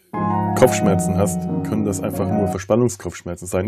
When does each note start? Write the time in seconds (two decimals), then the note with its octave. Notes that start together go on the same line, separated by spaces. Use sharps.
0.13 G#2 F3 G#5 C6
0.30 F#5 A#5
0.46 F5 G#5
0.63 D#5 F#5
0.80 F2 D#3 F#3
1.48 F#2 D#3 F#3
2.13 F#2 D#3 F#3 C#5 F5
2.30 D#5 F#5